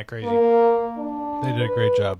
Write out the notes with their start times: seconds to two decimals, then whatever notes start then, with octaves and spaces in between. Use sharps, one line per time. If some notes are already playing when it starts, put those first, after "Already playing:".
0.24 A#3
0.98 D4
1.60 B4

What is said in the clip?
of crazy. They did a great job